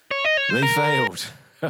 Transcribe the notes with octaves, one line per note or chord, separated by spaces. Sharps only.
C#5
D#5
C#5
C5
A#4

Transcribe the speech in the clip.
They failed.